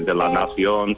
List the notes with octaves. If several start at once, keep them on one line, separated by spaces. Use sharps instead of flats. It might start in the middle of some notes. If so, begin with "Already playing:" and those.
Already playing: G#4
C4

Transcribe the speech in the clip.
de la nación